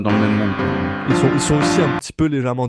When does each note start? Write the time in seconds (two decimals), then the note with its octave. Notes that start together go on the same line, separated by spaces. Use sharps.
0.08 G1 G2 G3 C4
0.58 G1 G2 G3 C4
1.10 A1 G2 F3 D4 F4
1.60 A1 G2 F3 D4 F4